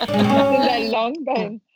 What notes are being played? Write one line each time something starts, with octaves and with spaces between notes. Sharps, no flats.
D4
G#3
B2
C4
C#4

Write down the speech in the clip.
Den der langbein.